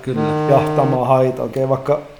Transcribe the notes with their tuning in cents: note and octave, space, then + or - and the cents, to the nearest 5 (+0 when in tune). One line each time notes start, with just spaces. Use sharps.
D#3 -35